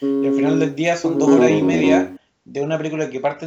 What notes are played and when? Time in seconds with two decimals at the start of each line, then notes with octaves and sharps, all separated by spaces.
0.02 C#3
1.04 E3
1.15 C#3
1.27 C#3
1.37 B2
1.49 G#2
1.61 F#2
1.72 E2
1.82 F#2